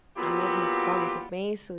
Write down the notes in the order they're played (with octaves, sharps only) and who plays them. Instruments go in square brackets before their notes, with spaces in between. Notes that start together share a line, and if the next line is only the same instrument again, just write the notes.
[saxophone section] A#2 F#3 B3 E4 F4 G4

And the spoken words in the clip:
a mesma forma que eu penso.